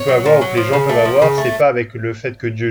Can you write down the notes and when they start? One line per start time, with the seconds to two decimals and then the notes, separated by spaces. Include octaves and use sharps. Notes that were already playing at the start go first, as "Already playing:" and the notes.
Already playing: C#5
0.08 F#3
0.26 A#2
0.41 F#3
0.57 F3
0.73 C#3
0.89 A3
1.05 F3
1.22 C#3
1.38 A3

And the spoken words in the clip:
peut avoir ou que les gens peuvent avoir, c'est pas avec le fait que Dieu